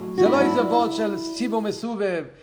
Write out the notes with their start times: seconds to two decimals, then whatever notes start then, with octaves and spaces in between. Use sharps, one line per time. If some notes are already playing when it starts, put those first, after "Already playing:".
Already playing: A2 F#3 A3
0.18 F#4
0.25 E4
0.33 D4
0.41 E4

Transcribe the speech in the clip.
זה לא איזה וורד של סיבו מסובב,